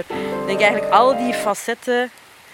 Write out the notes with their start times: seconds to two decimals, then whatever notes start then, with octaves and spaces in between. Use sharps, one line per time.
0.10 F2 D3 G3 A4
0.32 C5
0.49 D#5
0.55 D5
0.77 D#5
0.99 G5
1.12 F5
1.24 D#5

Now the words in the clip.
Ik denk eigenlijk al die facetten